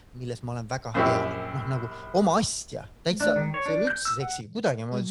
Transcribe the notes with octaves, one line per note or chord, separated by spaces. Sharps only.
A#1 F#2 C4 E4 G4
D4
D#3
C#5
D4
G6
E6
F#5